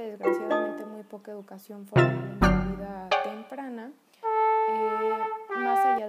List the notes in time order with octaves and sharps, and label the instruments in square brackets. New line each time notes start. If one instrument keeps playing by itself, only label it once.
[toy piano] F4 G4 B4 G5
D4 D#5 A5 D#6
[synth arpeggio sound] C3 D#3 F4 E5 A6 E7
G1 F#3 D4 G5 F6 C7
G#4 C#5 D5 F#5 G5
[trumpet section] A4
G4